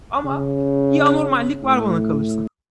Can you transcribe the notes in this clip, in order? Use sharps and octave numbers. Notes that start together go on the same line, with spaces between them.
C#3
A2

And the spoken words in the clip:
Ama bir anormallik var bana kalırsa.